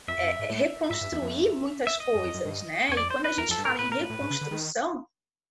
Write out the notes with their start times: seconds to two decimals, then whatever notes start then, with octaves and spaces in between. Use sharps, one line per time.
0.08 F2 E5
0.18 E2
0.23 F#2
0.29 F2
0.39 G#2
0.50 A2
0.90 G#2 E5
1.01 G2
1.12 E2
1.22 F2
1.87 E5
2.00 D#5
2.15 F#2
2.25 F2
2.34 F#2
2.45 G2
2.89 E2
2.92 C#5
2.97 F2 D5
3.10 C5
3.24 B4
3.37 E2 A#4
3.49 F2 A4
3.58 G2
3.65 G#2 A#4
3.79 A2 B4
3.89 A#2
3.92 A#4
4.00 A2
4.03 B4
4.10 A2
4.21 G#2
4.30 C#3
4.41 D3
4.51 D#3